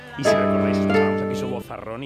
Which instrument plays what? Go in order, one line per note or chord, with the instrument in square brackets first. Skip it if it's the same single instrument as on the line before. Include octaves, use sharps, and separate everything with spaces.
[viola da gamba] G2 [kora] E4 G#4 A4 [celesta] D#5
[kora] A4 F5